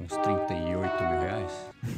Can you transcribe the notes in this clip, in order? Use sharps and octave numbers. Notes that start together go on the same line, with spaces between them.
D#4 G4
D#4
E4 F#4
D4